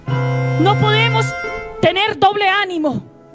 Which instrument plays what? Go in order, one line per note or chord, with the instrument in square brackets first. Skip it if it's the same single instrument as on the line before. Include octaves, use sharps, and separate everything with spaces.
[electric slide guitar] C3 B4 [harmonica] C5 F5 C6
[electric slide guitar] A4